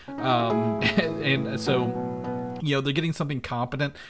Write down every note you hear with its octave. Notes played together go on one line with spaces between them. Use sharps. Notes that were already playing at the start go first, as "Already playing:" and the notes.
C#4
D#4
E4
F#4
A2 E4 G#4
A2
E3
A2
F#3 B3
B2
B2 B3